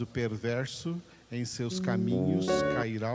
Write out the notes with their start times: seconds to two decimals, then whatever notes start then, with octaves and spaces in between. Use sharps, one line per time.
1.71 F#3
2.11 F#2
2.48 D2 F#4 C#5